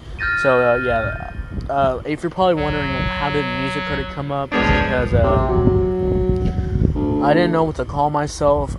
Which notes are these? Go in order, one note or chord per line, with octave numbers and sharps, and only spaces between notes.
F6 G6 A6 A#6 D#7
F#3
F3 G#3 B3 D4 G#4 C#5
C3
F#3
D2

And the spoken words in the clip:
So uh, yeah, uh, if you're probably wondering how did music critic come up, is because uh, I didn't know what to call myself.